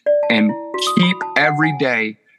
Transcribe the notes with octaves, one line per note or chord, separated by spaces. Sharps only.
D5
A5
E4
F#4
D#6
B5
A5
F#5
G#5